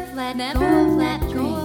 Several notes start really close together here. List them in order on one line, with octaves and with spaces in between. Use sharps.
F#4 F4 D#4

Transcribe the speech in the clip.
let go of that